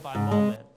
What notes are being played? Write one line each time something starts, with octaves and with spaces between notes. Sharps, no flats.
G#2
G#3